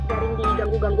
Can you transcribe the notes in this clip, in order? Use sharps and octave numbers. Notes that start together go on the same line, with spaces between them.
G2 E3 G3 D6
B2 G3 D#6